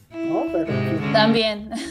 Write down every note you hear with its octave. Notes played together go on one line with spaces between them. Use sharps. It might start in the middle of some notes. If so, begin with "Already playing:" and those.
E4
G#2 C3 G#3
D3 G#3 C#4